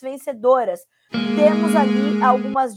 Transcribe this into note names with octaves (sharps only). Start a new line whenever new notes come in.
G#3 A#3 G#4